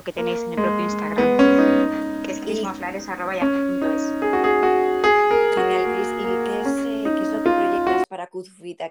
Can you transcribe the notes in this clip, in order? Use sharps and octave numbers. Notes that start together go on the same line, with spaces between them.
A#3
G#3
B3
C#4
D#4
C#4
D#4
G#4
F#4
G#4
F#4
G#4
A#4
F#4
A#3
A#3
C#4
D#4
F4
F#4